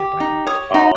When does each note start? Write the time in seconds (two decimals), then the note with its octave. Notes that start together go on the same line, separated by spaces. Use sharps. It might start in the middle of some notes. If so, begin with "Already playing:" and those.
Already playing: G4
0.20 D#4
0.47 C#5 D#6
0.74 D#4